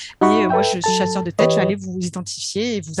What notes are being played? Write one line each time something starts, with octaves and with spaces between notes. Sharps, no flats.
D#4 F#4 E5 F#5 B5 C#6
A4 B4 E5 G5
F#3 A4 A5
E3 G4 B4 C#5 D#5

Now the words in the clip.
et euh, moi je suis chasseur de tête, je vais aller vous identifier et vous